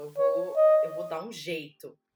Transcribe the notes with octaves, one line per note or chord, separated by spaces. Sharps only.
C#5
D#5